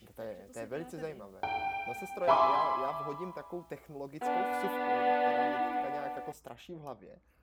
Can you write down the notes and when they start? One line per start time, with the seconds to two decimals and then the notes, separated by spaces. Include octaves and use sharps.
1.43 G5
2.28 E5 G#5 B5 C6 D6
4.21 B3 D4